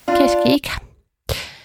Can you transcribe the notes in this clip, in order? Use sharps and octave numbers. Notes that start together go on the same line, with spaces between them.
D4 F4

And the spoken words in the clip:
keski-ikä.